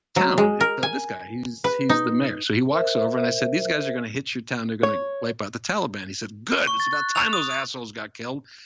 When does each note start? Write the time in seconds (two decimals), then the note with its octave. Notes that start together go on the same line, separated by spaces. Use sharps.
0.16 F#3
0.38 G#3
0.60 A#4
0.83 G#5
1.64 B4
1.89 D#4
2.71 A#4 C5 E5
4.83 C#5
6.67 C#6
6.80 A6
6.93 F#6
7.15 F7
7.33 D#6
7.51 D#6